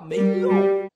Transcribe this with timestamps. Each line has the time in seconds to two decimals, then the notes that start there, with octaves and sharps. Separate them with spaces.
0.11 A#4
0.19 G3
0.34 F#4
0.49 G3
0.56 G4